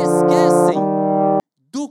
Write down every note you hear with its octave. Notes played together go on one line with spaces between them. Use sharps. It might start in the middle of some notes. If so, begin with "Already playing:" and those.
Already playing: D3 F3
D#3 G3